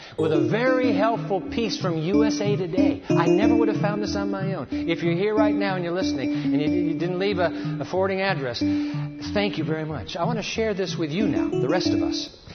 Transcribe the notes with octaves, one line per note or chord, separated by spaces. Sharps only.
G#2 G#4 A#4
D#4 F4
D#3
D4 E4
G#2 C#4 D#4
D#3
E2
C3 D#3
E2 D4
C3 D#3
F2 C#4 D#4
C#3 E3 D#4 F4
D#4 F4
F2 D4 E4
C#3 E3
E2
C#3 E3
E2 D4
C#3 E3
F2 D4
D3
F2 D4
D4
D3
C#4
F#2 D4
D#3
F#2
D#3
G2
D3
G2 D4
D3
F2
C#3 E3
F2
C#3 E3
E2
C#3 E3
E2 C#4 D#4
D4 E4
C#3 E3 E4 F#4
D#4 F4
G2 D4 E4